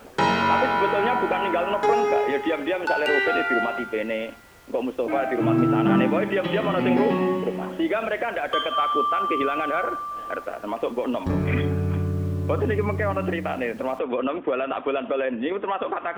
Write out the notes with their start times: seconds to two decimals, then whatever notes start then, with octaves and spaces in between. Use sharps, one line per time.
0.18 F#1
1.83 G#4
2.87 A5 F#6
3.06 G4 F7
3.26 F5
5.08 D#4 E5 G5
5.40 B2 D3 E4
5.58 E6
5.85 G3 D4
6.45 F3
6.60 F2
6.79 B2
6.97 C#4
7.10 F#3
8.53 D6 G7
11.26 F#2 D3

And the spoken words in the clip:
Tapi sebetulnya bukan ninggal nepleng gak. Ya diam-diam misalnya Ruben di rumah Tibene, Kok Mustafa di rumah misanane, boy diam-diam mana sing rumah. Sehingga mereka tidak ada ketakutan kehilangan har harta, termasuk Mbok Nom. Ini mungkin ada cerita nih, termasuk Mbok Nom bulan tak bulan bulan ini termasuk kata